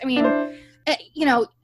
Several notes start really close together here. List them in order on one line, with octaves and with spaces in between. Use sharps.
D4 E4 C5